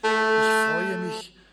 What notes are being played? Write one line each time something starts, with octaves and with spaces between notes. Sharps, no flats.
A3